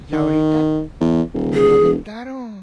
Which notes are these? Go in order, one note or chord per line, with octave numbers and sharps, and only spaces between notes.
D#3
E2
D#1
G#4
E1